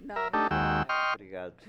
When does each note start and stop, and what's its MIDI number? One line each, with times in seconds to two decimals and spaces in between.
0.16 0.28 70
0.16 0.28 76
0.33 0.48 57
0.33 0.48 62
0.33 0.48 63
0.33 0.48 67
0.33 0.48 69
0.51 0.83 39
0.51 0.83 56
0.51 0.83 66
0.51 0.83 79
0.51 0.83 88
0.89 1.14 75
0.89 1.14 79
0.89 1.14 84
0.89 1.14 85
0.89 1.14 89